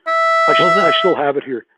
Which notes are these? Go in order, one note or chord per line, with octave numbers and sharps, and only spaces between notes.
E5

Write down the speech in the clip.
I, Well, that- I still have it here.